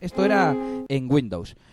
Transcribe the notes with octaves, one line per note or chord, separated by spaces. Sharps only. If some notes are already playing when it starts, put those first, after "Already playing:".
C4 G#4